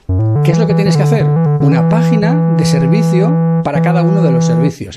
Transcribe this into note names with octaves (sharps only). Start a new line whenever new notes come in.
F#2
A2
D3
E3
E3
E3
D3
D3
E3
D3
D3
E3
E3
E3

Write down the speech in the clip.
¿Qué es lo que tienes que hacer? Una página de servicio para cada uno de los servicios.